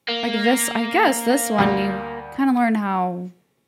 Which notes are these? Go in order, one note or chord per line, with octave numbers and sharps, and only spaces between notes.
A#3
D2 G3